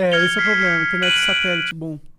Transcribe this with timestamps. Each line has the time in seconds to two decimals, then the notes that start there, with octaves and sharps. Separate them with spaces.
0.12 F6 G#6 C#7 F7 G7
0.37 F6 B6 C7
0.62 C#7
1.02 F#6 B6 D7 D#7 F#7
1.23 D7 F#7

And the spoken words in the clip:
É, esse é o problema. Internet satélite bom.